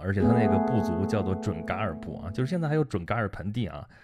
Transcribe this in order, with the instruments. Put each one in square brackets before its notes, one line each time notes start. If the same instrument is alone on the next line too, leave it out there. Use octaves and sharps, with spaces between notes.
[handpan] A3 B3 G#4